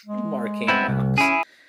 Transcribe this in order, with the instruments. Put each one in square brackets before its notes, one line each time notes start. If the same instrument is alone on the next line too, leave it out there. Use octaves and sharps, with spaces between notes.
[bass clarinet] G#3
[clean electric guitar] B3 C4 E4
C2
[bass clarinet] C#4 [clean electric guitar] E4 G#4